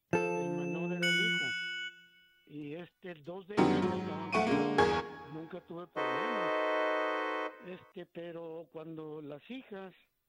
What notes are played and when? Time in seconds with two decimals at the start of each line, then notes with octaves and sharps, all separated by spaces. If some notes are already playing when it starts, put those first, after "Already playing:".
0.13 F3 A4 E7
1.02 F#6 C#7 F#7
3.57 F#2 D3 D#3 F#3 G3 B3
3.82 G#2 F#3
4.33 B1 A3 F#5 C#6 D7 D#7
4.47 D3 G#3 A#3
4.78 G1 E2 G#4 A#4 C#6 G#6
5.96 D#4 F#4 A4 B4 C5 D#5